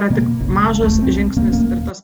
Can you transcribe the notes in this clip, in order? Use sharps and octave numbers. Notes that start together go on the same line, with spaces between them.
B2 A#3
F#1 B1 C#3
E1 E2 A3
C2 G3 C4
D#1 B2 A#3 C#4
D#1 A#3